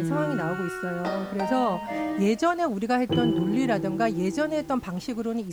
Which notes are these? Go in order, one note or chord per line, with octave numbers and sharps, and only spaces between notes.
F#4 F6
G3 B3 D#5
G#3 A3 D#5 G5 A#5
E3 D#4 G4 D5 F5
D#2 E3 F#7